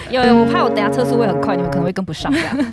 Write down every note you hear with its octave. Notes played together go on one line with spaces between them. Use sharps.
C#3 A#3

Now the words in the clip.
有，有，我怕我等下车速会很快，你们可能会跟不上。